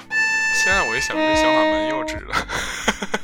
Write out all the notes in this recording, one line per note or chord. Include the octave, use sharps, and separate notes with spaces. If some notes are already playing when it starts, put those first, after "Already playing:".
A5
D#4